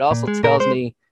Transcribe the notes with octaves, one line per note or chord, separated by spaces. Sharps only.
A#2
G#3
A#2 A#4
G#3 C5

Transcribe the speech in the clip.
also tells me